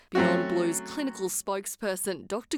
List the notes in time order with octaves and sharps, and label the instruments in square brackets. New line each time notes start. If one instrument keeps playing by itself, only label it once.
[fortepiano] F#3 A3 C4 C#4 F#4